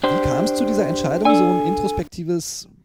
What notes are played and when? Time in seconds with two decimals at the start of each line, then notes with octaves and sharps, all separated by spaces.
0.03 D4 G4 C5
1.25 D4 A4 D5 G#5 E6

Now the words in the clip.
Wie kam es zu dieser Entscheidung, so ein introspektives